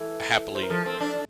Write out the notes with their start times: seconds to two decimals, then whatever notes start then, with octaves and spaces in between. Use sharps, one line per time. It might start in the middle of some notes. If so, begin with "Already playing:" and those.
Already playing: E3 A4
0.55 C5
0.63 A#4
0.70 F3 A4
0.86 C4
1.00 D4